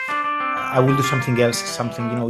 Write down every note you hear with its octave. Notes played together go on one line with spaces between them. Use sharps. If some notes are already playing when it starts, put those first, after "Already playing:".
Already playing: C5
D4
D4
C4
C4
F3
G4
F4
A#3
F4
G3
E3
E3
A3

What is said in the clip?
I will do something else, something, you know,